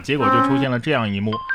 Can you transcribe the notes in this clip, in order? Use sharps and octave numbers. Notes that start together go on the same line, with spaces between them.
C4 C#4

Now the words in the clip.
结果就出现了这样一幕：